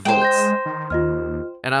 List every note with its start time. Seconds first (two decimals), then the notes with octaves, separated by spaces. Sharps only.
0.05 G#3 C5 G5
0.22 G6 A#6
0.66 D#3
0.90 D#2 F4 D#5 F6